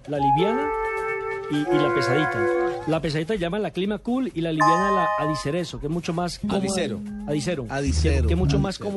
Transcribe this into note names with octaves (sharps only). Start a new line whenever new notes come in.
G#5
G4 A4
F4 B4 C#5 F#5
D#5 G#5 C6 A6
G#3
D#2
C#2 D3 C#4